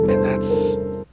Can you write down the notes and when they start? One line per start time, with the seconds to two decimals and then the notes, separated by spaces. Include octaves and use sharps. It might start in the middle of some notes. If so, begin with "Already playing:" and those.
Already playing: E2 C3 E3 G3 A4
0.08 C5
0.50 A#4